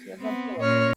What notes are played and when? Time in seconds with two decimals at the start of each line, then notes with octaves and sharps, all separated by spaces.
0.20 B3 C4
0.60 A#2 C#4 C#5 F6